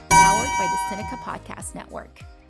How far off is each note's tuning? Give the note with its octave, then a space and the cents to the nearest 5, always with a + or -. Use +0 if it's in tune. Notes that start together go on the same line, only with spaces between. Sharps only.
G5 -40 A#5 +45